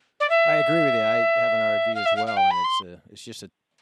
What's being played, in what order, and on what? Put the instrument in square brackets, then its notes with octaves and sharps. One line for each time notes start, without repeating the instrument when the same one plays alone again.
[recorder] D5
E5
F5
E5
F5
F5
G5
B5
C6